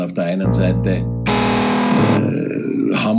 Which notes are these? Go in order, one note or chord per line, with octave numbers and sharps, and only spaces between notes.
A#1
G#3 B3 G#4
A2 D3